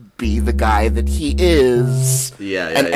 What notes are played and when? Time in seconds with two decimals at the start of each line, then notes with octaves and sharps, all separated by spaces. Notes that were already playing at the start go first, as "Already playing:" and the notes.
0.24 C#2
1.28 C#2
1.76 C3